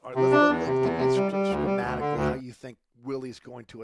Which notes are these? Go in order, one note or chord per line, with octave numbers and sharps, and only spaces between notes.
C3
D4
E2
C3
E2
C3
G3
G3
D2
G3
D2
D3
D2